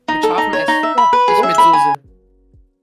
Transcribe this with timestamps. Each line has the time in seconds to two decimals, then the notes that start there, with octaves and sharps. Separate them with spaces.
0.08 D#4
0.23 A4
0.38 D#4
0.53 C#5
0.68 D#4
0.83 E5
0.98 B5
1.13 B4
1.28 G#4
1.43 E5
1.58 B5
1.73 G#5